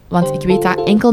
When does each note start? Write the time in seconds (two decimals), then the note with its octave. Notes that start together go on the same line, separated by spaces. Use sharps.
0.22 D3 G3 D4 G4 C5
0.50 F4 A4
0.78 F4 A4